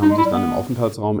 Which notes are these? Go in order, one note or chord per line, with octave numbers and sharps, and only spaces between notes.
D#4
G#3
E4
G3
B3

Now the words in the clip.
haben sich dann im Aufenthaltsraum